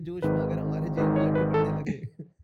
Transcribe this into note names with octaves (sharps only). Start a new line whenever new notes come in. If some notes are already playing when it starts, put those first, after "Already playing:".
G#1 G#2 D#3 B4
G#1 G#2 D#3 B4
C#5
B4
A4